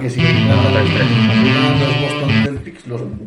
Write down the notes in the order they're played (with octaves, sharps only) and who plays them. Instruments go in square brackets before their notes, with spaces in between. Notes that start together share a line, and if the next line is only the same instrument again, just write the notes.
[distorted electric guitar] E3
A2
G2
E3
D3
C3
A#2
A2
A2
C3
D3
A2